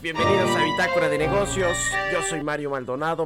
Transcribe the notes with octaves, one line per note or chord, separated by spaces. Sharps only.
G1 A#2 G4 D#5 A#5 D6
B5
C5 F5
A#1 C#3 G4
D5 A#6
G4 D5